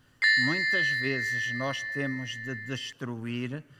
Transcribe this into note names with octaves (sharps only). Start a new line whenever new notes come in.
A6 A#6 C7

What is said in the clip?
muitas vezes nós temos de destruir